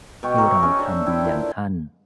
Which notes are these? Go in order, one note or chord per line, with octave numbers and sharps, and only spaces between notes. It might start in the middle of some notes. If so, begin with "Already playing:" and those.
B2 G4 G5 C#6
A#4 C#5 E5
C#4 G#4 A#4 D#5
D4 A4 C5 E5
E4 G5
A#2 E4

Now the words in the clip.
ให้เราทำดีอย่างท่าน